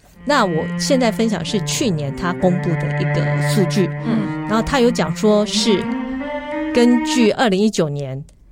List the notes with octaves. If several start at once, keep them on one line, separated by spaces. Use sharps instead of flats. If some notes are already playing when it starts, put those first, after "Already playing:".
F3
D3
A#2
C3
D3
D#3
F3
G3
A#3
C4
D4
D#4